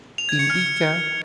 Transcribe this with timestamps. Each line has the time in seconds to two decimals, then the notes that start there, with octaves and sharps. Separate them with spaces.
0.18 F7
0.29 G#6
0.39 C#7
0.50 F6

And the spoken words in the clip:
indica